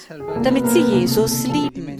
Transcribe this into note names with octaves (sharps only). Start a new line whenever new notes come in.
G#4
A4
C2 B2 A#3 A#4
B3 B4
A#3 A#4
B3 B4
C#2 C3 D#3 A#3 A#4
A4
A4
F3 A4